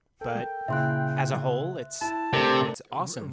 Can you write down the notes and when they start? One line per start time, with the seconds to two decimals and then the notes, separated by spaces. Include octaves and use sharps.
0.21 A4 A#4 G5
0.68 A#2 C#3 E4 E5 C6 F#6
2.01 E4 A5
2.33 C3 A3 D4 A#4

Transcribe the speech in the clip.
but as a whole, it's it's awesome.